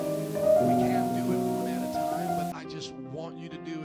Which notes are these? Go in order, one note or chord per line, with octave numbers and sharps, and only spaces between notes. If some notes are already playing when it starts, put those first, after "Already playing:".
Already playing: D#3 D5
G#3
G#3
D5
D4 D#5
F5
B2
F5
F#3 F#5
A#3 F5
B2
F#3
D#4
B3
D#4
D#4 F5
F3 F#5
F3 F5